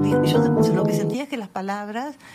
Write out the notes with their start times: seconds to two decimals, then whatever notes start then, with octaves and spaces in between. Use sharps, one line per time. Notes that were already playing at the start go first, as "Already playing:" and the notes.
Already playing: G2 D3
0.11 B3 B4
0.23 D#3
0.34 A#3 A#4
0.56 E3 A3 A4
0.79 G#3 G#4